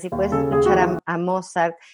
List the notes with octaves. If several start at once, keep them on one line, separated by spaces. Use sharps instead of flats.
D#2
C#3 A4
D#2 G#4
F#4
E3 G4
F4